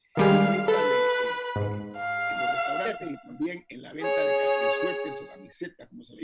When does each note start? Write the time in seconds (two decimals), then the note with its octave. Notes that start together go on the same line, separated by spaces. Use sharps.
0.17 D#3 G3 G#3 F5
0.68 A4 B4
1.56 G#2
1.96 F5
4.00 G#4 C#5